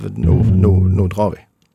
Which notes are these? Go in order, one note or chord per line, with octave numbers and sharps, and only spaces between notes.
E2
C3
A2
F#2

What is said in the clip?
nå, nå, nå drar vi.